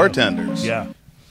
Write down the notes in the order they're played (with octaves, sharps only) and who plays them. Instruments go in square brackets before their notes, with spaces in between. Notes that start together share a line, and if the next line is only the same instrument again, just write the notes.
[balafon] C4
F#3
A3
C#4
E3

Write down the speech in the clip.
bartenders, yeah,